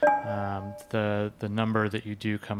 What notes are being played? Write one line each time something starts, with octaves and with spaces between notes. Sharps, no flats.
D5 G#5